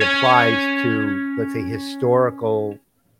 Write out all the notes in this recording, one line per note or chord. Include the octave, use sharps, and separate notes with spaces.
C#4 C#5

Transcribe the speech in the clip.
applies to let's say historical